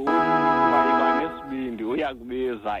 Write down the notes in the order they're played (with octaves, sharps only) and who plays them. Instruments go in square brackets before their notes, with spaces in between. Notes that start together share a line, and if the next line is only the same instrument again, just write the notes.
[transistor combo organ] B3 E4 G#4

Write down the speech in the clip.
ut- kuthiwa iba nesibindi uyakubiza